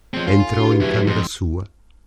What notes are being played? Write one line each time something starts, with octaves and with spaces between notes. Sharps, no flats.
F3 C4 G#4 C#5
F4 A4 G#5
D4 F#4 F5
G4 G#4 B4
F#3 E4
F2 C6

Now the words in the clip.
entrò in camera sua.